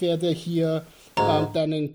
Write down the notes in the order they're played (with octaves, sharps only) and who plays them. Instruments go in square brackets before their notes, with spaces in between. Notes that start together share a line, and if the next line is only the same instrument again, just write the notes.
[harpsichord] D2 G#2 [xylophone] A#5